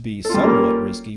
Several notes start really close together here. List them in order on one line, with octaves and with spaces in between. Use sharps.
A4 F4 G3 C#4 A#3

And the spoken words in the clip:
be somewhat risky,